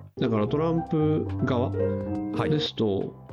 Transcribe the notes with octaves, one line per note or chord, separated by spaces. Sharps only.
A#2 G4
G#4
C2 E5
F5
C4
G5
G2 G5
G2
E5
G2
A#4
G3 C5
G#2
A#3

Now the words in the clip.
だからトランプ側はい。ですと、